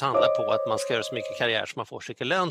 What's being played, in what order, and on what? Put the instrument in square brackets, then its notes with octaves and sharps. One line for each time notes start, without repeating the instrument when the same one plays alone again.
[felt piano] C5 C#5 D#5 D6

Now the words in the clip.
handlar på att man ska göra så mycket karriär som man får så mycket lön